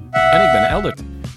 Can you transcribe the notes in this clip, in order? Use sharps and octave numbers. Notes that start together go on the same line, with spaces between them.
E5 F#5